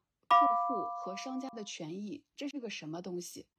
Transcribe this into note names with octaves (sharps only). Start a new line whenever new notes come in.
F5 B5 D6